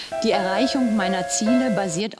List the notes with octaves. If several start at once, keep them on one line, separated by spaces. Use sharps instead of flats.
E5 G5
C#5 F5
C5 E5
C5
C#5 F5
C5 E5